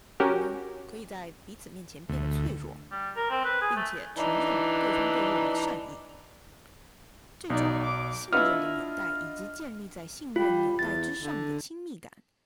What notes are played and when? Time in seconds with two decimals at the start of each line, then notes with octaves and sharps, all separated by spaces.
0.20 C#4 F#4 G4 A#4
2.09 D2
2.92 G3
3.16 A#4
3.30 C4
3.45 B4
3.61 G#4
3.76 A3
4.18 E3 D4 D#4
7.50 B1 D#4 D5
7.83 D6
8.33 B3 D4 E4 F4 D#5 F6
10.36 G3 F4
10.79 E2 A6
11.23 D3